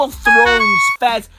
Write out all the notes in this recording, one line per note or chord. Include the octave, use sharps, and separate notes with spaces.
G#5
F#4
C#6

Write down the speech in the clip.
of Thrones fans,